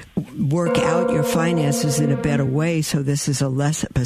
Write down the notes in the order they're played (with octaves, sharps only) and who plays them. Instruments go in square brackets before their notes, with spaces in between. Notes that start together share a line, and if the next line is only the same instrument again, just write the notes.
[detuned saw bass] A#3 [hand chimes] B4 C5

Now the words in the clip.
work out your finances in a better way, so this is a less of a